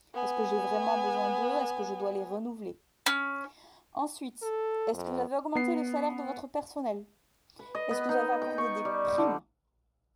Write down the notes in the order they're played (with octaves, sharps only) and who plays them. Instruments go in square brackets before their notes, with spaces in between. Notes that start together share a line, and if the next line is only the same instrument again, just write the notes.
[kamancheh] B3 G#5
[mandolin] C#4
[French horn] A4
F2
[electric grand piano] B3 C7
[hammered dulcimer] B4
D#5
B3
D#4
G5
C#6
G3
D3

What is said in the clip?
Est-ce que j'ai vraiment besoin d'eux? Est-ce que je dois les renouveler? Ensuite, est-ce que vous avez augmenté le salaire de votre personnel? Est-ce que vous avez accordé des primes?